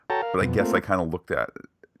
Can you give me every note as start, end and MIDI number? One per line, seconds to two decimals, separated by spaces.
0.10 0.21 66
0.10 0.21 69
0.10 0.21 73
0.10 0.21 79
0.10 0.21 81
0.10 0.21 82
0.22 0.34 70
0.22 0.34 77
0.41 0.56 41
0.41 0.56 47
0.59 0.78 57
0.59 0.78 58
0.59 0.78 60
0.59 0.78 65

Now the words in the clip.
But I guess I kind of looked at